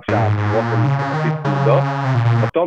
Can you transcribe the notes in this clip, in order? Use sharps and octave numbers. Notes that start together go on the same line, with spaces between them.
G#2
A#2
G#2
G#2
A#2
C#3
C#3
D#3
C#3
C3
A#2
A#2